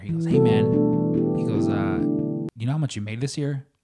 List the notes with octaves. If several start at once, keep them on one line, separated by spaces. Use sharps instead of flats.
E3
G3 B3 F#4 A4
B2
A3 D4 A4
E3
B3 E4 G4
D3
F#3 B3 E4 G4
D3
A3 D4
D3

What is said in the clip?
He goes, "Hey man," he goes, uh, "You know how much you made this year?"